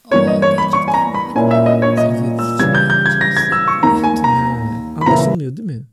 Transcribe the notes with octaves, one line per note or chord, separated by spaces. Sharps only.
G2 E3 A#3 C#5
D#5
C#5
B5
C#6
G#5
A#5
B5
A#2 A#3 C#4 E4 G#5
E5
D#5
C#5
D#5
E6
C#3 E3 G3 G#6
G6
G6
G#6
A#6
G#6
E6
C#6
D#2 D#3 A#3 D#4 A#5
G#5
A#5
B5
C#3 E3 A#3 E4 A#5